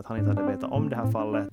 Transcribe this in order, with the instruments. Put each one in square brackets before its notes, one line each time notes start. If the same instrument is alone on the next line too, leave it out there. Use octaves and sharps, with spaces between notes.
[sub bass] G#2 [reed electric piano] D4
[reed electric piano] C4
D4
C4
[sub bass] A2 [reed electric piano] A3
[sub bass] A2 [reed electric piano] C4
[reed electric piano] D4
D4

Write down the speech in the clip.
att han inte hade vetat om det här fallet.